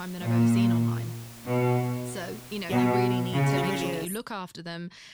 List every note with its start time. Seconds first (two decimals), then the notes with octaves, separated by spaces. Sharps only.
0.21 A#2
1.46 B2
2.70 B2
3.33 C#3